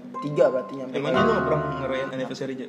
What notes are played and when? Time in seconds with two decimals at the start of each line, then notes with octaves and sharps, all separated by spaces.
0.14 C5
1.14 D#2 F4 F#4 D#5 E5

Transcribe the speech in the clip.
tiga berarti nyampe Emangnya lu gitu. nggak pernah ngerayain anniversary aja?